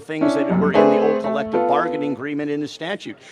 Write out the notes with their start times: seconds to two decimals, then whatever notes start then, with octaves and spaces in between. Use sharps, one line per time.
0.21 C#4 D4 E4
0.49 F#1 C2 F#2
0.74 A3 C4 G#4 B4 C5 D5
1.24 A3
1.53 B3 F4 A4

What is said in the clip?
things that were in the old collective bargaining agreement in the statute.